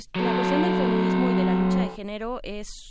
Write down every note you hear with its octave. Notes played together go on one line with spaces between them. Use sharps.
F#3 A4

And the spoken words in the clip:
la, cuestión del feminismo y de la lucha de género es